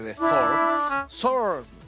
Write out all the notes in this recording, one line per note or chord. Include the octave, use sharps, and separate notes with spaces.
D4 E4
C#4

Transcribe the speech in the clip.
de Thor. Thor,